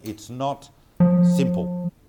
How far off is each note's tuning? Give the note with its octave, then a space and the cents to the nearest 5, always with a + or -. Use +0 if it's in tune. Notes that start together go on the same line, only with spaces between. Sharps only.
F3 +30